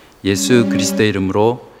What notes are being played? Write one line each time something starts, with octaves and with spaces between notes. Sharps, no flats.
G3 C#4